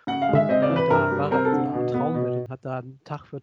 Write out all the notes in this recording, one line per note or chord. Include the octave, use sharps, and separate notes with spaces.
C#3 F#5
F5
G#3
E5
C4 D#5
D5
E3
B4
G2 A#4
G3
C4 A#4
A4
D3
B2
B3
B2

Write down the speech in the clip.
Und äh, da war er in so einer Art Traumwelt und hat dann Tag für